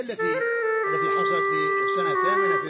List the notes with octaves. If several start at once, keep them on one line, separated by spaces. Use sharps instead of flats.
A4
C5
A#4
A4
G4
F#4
G4